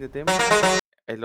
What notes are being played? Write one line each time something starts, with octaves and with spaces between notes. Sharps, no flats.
F#3
A#3
G#3
F#3